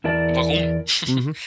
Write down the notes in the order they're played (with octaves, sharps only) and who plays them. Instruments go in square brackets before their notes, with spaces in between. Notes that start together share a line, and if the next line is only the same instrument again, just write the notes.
[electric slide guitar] E2 E4 A#4 D5 A5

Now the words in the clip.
warum, mhm.